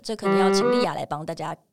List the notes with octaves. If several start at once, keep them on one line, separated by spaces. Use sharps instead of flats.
G3
B3